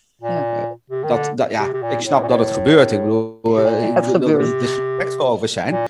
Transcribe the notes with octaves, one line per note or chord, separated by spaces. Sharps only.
A#2
C3
D#3
D3
C3
C3
A#2
A2
A#2
A2
C3
A#2
C3
A#2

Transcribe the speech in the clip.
Ja. eh, dat, dat, ja, ik snap dat het gebeurt. Ik bedoel, eh, ik wil er gebeurt. niet disrespectvol over zijn.